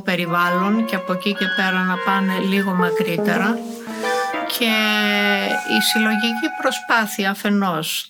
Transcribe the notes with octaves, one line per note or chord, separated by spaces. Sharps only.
F4
C#5
F#6 G#6
A#4 C5
A6
A4
G#3
A#3
A3 E4
B4 G5 D6 G6 A6
D#4 E4 C#5 F5
F#5 G#5 F#6